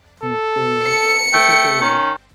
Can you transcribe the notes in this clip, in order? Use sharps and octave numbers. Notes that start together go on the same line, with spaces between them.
A4
C#7
A3 G5
D#3 C#4